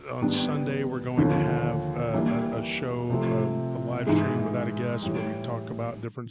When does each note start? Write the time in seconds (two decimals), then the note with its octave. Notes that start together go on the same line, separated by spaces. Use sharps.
0.21 G#2 D#3 G3 B3 D4
1.17 D#2 D3 F3
2.14 E3 G3 A#3 D4
3.10 C3 F3 A3 C4
4.07 G#2 E3 G#3
5.03 A2 E3 G3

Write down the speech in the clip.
on Sunday, we're going to have a, a, show, um, a live stream without a guest where we talk about different